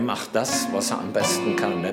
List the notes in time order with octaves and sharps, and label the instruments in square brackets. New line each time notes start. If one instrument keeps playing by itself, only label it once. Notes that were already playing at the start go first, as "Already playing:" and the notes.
[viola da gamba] A#3 C4 [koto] C#4 F4
[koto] E3 F#3 D5 [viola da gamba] C#4 F4 F#4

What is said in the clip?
macht das, was er am besten kann. Er